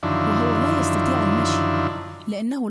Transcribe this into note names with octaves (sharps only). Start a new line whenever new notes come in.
F#2 D3 D#3 F3 D4 E4